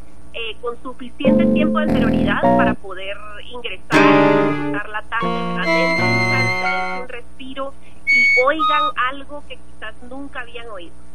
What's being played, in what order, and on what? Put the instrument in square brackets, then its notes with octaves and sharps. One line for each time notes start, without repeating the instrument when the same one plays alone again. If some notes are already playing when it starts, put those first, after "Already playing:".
[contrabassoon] G1 [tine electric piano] A3 C5
[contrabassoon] E1
[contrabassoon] B1 [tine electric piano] C#5 F5 A#5
[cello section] D3 D4 G#4 [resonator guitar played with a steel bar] D#3 G3 G#3
[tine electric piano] F3 C#6 [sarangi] A#3
[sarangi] E4 [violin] C7
[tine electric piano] A#2 [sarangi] F#3
[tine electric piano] F#5 F6 C#7
[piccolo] C#7
D#6